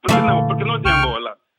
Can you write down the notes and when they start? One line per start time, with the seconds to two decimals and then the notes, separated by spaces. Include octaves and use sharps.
0.08 C#3 E3 F#3 A3 A#3 F5
0.28 A#2 D3
0.85 C2 C#3 G5 C#6 F6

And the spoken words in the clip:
Porque não, porque nós em Angola,